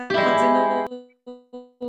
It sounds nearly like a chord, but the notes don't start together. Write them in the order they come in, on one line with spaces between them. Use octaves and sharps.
G4 E4 G#3